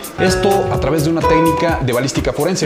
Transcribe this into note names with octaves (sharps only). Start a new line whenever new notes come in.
F#3
B4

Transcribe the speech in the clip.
Esto a través de una técnica de balística forense.